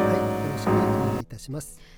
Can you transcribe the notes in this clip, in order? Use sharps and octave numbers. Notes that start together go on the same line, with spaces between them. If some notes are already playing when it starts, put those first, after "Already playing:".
Already playing: A1 G#2 F#3 D5
A1 G#2 F#3